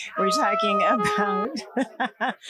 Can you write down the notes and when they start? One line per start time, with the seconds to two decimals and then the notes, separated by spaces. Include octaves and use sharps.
0.17 D#5
0.44 E5
0.70 D#5
0.98 G#4
1.25 G#4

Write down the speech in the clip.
We're talking about.